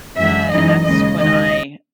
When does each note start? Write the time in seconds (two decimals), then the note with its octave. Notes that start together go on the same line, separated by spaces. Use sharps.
0.17 F#2 E3 G#3 E5
0.51 F#2 E3 G#3 D#4 D#5
0.85 D#2 C#3 G#3 D#5
1.20 D#2 D#3 G#3 D#5